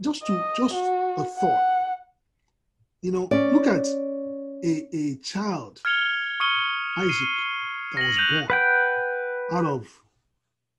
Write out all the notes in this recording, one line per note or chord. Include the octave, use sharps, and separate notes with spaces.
D#5
F#4
F#5
C#4 D5
F6 G#6 C#7 F7 G7
C#6 D#6 F6 C#7 D#7 G7
C7 D#7
A#6 F#7
F#6 G6 D#7 F7 F#7
B4 F#5 G5